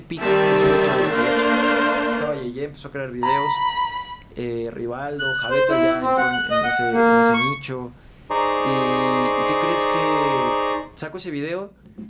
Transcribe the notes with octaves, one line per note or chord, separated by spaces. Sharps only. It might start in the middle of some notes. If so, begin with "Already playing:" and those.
D#3 G3 C4 E5 A5
A3 A#3 D4 A#4 C5 F5
A#5 B5
F#6
C5
E4
C4
F#5
F#6
D#5
F#5
A#3
C#6
D#4 G#4 C5 D5 A#5 C#6